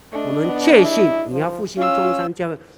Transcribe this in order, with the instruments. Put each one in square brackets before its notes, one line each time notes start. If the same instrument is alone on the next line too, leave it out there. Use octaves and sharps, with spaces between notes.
[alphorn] A3 [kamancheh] D4 D#5
[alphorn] B3
E4
F3
[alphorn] C#4 [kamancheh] F4 E6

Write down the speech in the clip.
我们确信你要复兴中山教会，